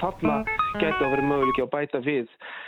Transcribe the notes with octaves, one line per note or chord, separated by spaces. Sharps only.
A3
A4
D#6
G#3
F#4
G#5
C#6